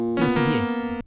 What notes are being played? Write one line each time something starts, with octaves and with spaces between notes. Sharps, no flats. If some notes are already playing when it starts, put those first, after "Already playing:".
Already playing: A#2
C#4
B3
A#3